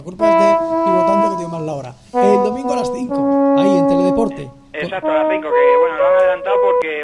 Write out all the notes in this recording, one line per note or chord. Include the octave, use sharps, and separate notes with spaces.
E4
E4
B3
B3
C#4
D#4
B4
C#5
B4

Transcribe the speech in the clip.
culpa es de pivotando que dio mal la hora. El domingo a las 5, ahí en Teledeporte. Exacto, a las 5, que bueno, lo han adelantado porque,